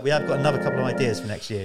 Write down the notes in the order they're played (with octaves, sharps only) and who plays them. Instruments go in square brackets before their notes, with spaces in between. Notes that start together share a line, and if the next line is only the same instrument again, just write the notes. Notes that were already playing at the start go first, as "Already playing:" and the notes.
[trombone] F2 [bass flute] G#3 [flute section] A#4 D5